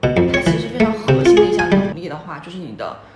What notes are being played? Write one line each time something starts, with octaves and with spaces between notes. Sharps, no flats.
B2
F2
C#5
E3
A3
C3
F4
G#4
G#5
G3